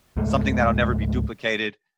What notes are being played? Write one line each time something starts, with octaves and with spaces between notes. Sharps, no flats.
C#2 G#2 G#3 A3